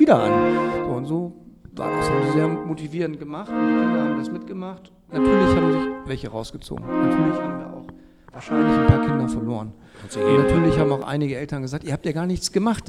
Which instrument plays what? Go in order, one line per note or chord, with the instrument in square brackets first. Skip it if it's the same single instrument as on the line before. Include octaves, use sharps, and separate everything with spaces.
[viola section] D#3 A#3 F4 C5
D#3 A#3 G#4 C5
A#3 D#4 C5
C4 G#4 C5
F3 C4 D#4
A#3 D#4 A#4
C4 G#4 C5